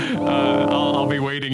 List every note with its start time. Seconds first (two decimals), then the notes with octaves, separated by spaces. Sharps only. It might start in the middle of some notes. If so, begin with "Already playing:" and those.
0.16 E2 G#2 F3 D4